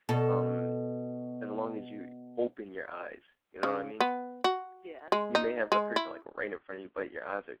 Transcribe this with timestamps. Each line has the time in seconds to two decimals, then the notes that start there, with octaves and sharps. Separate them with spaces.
0.09 B2 A4
3.63 C#3
4.00 B3
4.44 F#4
5.12 G#3
5.35 D#4
5.72 G#3
5.96 E4